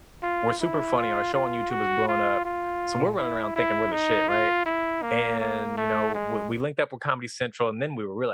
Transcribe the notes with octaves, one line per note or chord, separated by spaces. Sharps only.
F4
E4
F4
F4
F#4
F4
F4
E4
E4
D#4
F4
E4
A#3
A#3
A3
G#3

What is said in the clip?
we're super funny. Our show on YouTube is blowing up. So we're mm. running around thinking we're the shit, right? And you know, we, we, linked up with Comedy Central, and then we were really